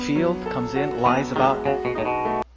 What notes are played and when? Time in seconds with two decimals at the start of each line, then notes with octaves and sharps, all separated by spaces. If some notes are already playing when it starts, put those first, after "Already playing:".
Already playing: B3
0.15 F#3
0.46 A4
0.76 F#4
1.05 E3 B3
1.36 D#3 G#3
1.65 C#3 F#4
1.85 B2
1.95 A2 D#4
2.05 B2
2.25 A3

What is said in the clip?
field, comes in, lies about